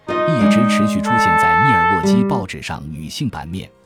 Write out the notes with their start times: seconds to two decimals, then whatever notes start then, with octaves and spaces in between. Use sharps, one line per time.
0.08 D#4 F4 D#5
0.39 G#3 D5
1.06 A4
2.03 G3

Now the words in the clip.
一直持续出现在密尔沃基报纸上女性版面、